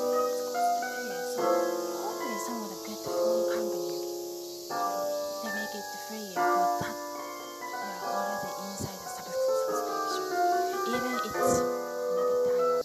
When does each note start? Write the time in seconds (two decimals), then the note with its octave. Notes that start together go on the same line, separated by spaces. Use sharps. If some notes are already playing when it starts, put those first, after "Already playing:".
Already playing: G3 B3 D#4
0.12 D#5
0.54 F5
0.82 F#5
1.10 G5
1.38 F3 A3 C#4 E4 C6
2.09 C6
2.20 B5
3.04 F3 G#3 C#4
4.70 G3 A#3 D4 A5
5.46 A5
5.53 G#5
6.36 A#3 D4 F4 B5
7.15 C6 C#6
7.40 C6
7.61 B5
7.73 F#5
7.82 G5
8.02 G3 A#3 C#4 G#5
8.32 C6
8.44 C#6
8.85 C6
9.06 F#5
9.26 C5
9.48 A4
9.68 A#3 D#4 G#4
9.88 G4
10.10 F#4
10.31 F4
10.52 F#4
10.73 G4
10.93 B4
11.13 D#5
11.34 F3 G#3 B3 D5
12.17 D#5
12.59 E5